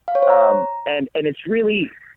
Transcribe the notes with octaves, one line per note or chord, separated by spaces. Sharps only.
F5
C#5
C5
A#5